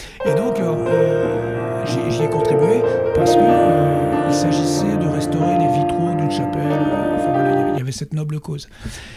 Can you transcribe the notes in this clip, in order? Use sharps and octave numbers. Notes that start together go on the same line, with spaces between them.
C5
C2 A#4
A#2 F3
C5
C2 A#4
A#2 F3
C2
A#2 F3
C2 A4
A4
A#4
A#2 F3
A#4
F2 C5
A#4
D3 F3 F4
D#4
F2 D4
D3 F3
F2 D4
D3 F3
F2 D#4
D3 F3
G2 F4
F3
G2
F3
D4
G2 D#4
D#4
F3
F4
G2 G4